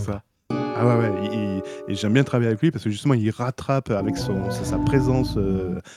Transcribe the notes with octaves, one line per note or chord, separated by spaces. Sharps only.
D4 F#4 G#4
F3 C#4
C2 B2 B4
A#2 F#3
G#1 E2 B2 D4
F#3